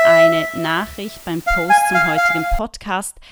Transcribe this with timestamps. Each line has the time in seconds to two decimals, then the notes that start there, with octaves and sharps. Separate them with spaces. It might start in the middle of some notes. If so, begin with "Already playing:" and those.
Already playing: E5
1.47 F5
1.70 G#5
1.94 F5
2.17 F5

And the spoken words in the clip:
eine Nachricht beim Post zum heutigen Podcast,